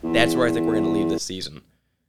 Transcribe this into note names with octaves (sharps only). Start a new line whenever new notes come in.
E2